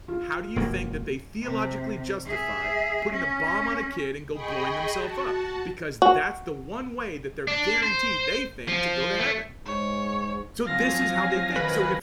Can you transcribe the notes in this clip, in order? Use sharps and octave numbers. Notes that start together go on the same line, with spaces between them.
F4
E1 F#2 A#3
C3
G#4 E5
C#4
G#4 D#5 G5 B5 C#6
F#4 A5
F#4
D4
C5
F3
A3
G#2 C#5
F3 F#3 C4 F4 F5 G#5 A#6
D#3 B4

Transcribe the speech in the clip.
How do you think that they theologically justify putting a bomb on a kid and go blowing themselves up? Because that's the one way that they're guaranteed, they think, to go to heaven. So this is how they think. So if